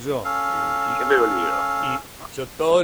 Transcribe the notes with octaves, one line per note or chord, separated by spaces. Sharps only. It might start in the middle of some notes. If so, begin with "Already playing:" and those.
C#4 A4 F5